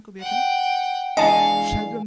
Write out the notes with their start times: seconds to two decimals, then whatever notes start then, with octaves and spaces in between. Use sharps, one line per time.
0.20 F#5 G5
1.17 E3 G#3 D4 D#5 F5 G#5 A5